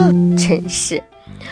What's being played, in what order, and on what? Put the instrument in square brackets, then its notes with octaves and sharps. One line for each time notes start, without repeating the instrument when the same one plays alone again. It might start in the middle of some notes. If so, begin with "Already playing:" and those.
Already playing: [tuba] F3